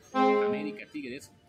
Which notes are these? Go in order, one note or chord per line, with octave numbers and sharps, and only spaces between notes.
G#3 C4